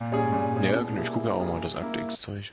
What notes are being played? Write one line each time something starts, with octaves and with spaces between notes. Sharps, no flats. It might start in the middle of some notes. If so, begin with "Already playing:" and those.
Already playing: A#2
G3 C#4 G#4
A#2
G3 C#4 G#4
B2
G3 A#3 E4 G#4
B2
G3 A#3 E4 G#4
G3
A#3 E4